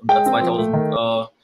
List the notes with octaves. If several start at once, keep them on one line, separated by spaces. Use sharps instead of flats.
G#3 G5
C4
F3
A3
D#3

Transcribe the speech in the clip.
und da 2000, äh,